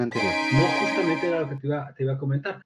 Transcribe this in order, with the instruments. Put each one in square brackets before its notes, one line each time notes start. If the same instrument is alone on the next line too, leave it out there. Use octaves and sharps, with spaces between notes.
[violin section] C#4 D#4 G#5 C6 B6 D7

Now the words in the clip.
anterior. No, justamente era lo que te iba, a comentar.